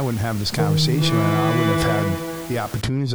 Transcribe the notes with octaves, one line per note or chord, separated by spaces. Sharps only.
D#3
E3 B4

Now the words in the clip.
wouldn't have this conversation right now. I wouldn't have had the opportunities,